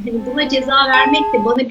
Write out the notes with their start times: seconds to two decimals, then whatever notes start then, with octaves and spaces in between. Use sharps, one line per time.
0.15 C4 A4
0.94 G#4 A5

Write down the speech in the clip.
hani buna ceza vermek de bana